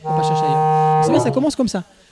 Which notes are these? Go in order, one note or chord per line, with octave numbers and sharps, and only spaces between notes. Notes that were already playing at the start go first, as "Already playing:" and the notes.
D#3
A2
B2
C#3